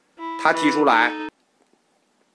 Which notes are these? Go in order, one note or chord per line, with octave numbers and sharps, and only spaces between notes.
E4
E3
D#4 A4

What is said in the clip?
他提出来